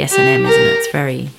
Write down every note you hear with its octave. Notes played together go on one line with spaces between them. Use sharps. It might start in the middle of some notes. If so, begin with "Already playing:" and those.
G4
A#4